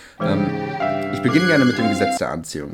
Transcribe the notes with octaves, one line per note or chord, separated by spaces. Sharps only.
G#2 C#3 E3 G#3 G4 C5
G2 E5 F5
A4 D6 F#6 G#6 C7
C4 E4 F5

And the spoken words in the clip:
Ähm, ich beginne gerne mit dem Gesetz der Anziehung.